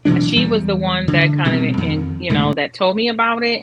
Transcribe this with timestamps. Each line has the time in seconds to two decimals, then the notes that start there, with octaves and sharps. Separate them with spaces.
0.05 B2 E3 F#3 D4
0.36 E2 G3
1.08 D3
1.45 E1 B2 G3 C4
1.78 F2 D#3
2.29 C2 G#2 D3 A3